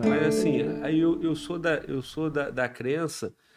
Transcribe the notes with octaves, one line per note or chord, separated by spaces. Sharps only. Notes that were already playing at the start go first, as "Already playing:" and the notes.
A3 D4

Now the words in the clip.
É, mas assim, entendi. aí eu, eu sou, da, eu sou da, da crença